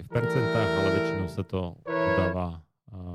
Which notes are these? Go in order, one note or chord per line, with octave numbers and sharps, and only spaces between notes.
E3 G3 A3 E4 A#4
E3 E4 A#4 B4 C#5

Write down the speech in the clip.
aj v percentách, ale väčšinou sa to udáva